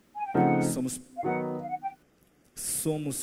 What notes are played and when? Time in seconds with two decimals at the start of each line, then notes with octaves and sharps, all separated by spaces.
0.16 G#5
0.25 G5
0.34 C#3 F3 A3 C4 D#4 F#5
1.16 F5
1.23 D#3 F#3 B3 D#4 F#5
1.60 F5
1.68 F#5
1.82 G5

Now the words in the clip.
Somos somos